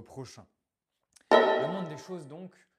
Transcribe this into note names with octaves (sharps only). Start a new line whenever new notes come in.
A4 D#5 E5